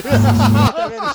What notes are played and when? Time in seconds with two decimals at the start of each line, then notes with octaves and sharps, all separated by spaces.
0.12 G#2 A#3
0.35 G#2